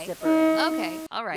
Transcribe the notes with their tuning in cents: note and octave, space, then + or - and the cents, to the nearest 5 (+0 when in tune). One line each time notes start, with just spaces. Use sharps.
D#4 +40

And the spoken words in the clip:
the zipper in. Okay, all right.